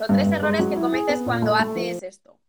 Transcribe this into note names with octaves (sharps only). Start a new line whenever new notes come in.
G2
G2
G#3
F#3
E4
G#4
B3
A#2
A3
A3
F3